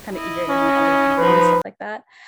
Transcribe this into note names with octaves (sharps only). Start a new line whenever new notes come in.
E4 D#5
C#4
F3 D#4 B4